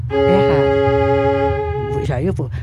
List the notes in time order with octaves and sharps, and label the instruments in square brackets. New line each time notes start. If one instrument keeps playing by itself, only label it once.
[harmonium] C#4 [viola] G#4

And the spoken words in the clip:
é raro. Já eu vou.